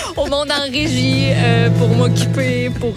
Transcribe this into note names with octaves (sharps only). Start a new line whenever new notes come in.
A#1 E3